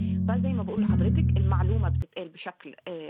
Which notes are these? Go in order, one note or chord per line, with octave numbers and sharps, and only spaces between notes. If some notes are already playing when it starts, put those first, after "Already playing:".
Already playing: F#2 C#3 F#3 A3
G#3
E2 B2 F#3 A3